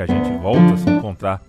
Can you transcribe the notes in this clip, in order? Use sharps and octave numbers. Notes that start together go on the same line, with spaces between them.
D2 B3
D3 F3
D4